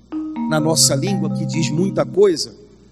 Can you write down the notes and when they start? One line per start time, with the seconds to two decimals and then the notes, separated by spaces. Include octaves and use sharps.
0.12 D#4
0.36 A#3
0.60 C3
0.83 C3
1.07 G3
1.30 C3
1.54 A#3
1.78 D#4